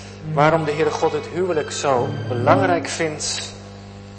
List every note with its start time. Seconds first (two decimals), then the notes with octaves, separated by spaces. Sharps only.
0.20 D#3
0.58 B5 C#6 D#6
1.43 E6 G6
1.91 A2 D3 G6
2.47 C#4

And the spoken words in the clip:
waarom de Heere God het huwelijk zo belangrijk vindt.